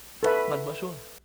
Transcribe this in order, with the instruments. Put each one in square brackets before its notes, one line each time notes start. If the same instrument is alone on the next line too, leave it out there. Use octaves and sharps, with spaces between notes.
[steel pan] A4 B4 E5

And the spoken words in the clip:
Manchmal schon.